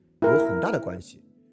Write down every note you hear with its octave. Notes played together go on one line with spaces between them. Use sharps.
E4 A#4